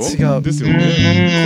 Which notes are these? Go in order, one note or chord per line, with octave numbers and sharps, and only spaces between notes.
D4
D3 G#3 C4
D3 D4
D3 B3 D4
G#2 G#3 C4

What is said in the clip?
違う。ですよね。